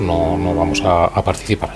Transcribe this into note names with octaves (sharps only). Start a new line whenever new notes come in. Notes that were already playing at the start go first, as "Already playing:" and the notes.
Already playing: D3 G3 G4
A#1
A#1